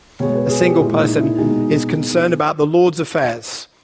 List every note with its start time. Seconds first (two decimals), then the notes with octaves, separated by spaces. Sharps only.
0.20 B2 G#3 C#5
0.34 B4
0.49 G#4
0.64 G4
0.79 A#2 G#3 E4
0.99 D#4
1.19 E4
1.38 B2 G#3 D#4